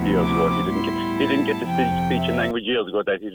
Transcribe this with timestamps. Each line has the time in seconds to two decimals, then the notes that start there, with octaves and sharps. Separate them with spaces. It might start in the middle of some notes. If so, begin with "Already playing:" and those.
Already playing: D2 C3 F3 B3 E4
0.19 D6
0.68 A2 G3 B3 E4 C6
1.18 A5
1.66 F2 C3 F3 G5
2.15 E5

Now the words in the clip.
years ago. He didn't get he didn't get the speech, speech and language years ago that he